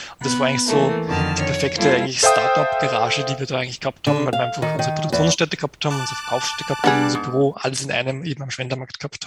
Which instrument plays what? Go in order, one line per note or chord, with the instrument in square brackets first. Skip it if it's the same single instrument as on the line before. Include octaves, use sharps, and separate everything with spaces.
[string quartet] B3 B5 F#6
E3 A3 A#3
F2 D3 D#3 A5 F6
C#5
G3 A#3 E4 F4 A4
[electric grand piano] A4 C5 E5 F5 G5 D#6
[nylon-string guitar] D3
F5
D#3
D#3
E2
[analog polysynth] A5 D6 F#6
[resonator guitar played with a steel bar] G3 D4 [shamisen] B3 G#4
[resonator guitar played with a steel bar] G#2